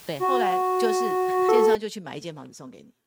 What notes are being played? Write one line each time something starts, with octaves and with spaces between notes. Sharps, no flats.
F#4
A4